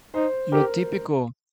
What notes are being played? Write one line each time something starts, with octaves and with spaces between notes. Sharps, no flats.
D#4 C5
G4 A#4